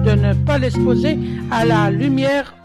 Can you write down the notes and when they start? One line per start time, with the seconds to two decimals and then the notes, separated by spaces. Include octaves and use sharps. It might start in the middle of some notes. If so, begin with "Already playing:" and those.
Already playing: E2 C3 G3
0.73 C#3 G3 A#3 F4
1.58 C3 E3 G#3 E4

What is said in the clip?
de ne pas l'exposer à la lumière